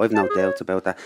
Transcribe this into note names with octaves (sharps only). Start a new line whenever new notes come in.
A5
C5
G#4
C#5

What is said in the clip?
I've no doubts about that.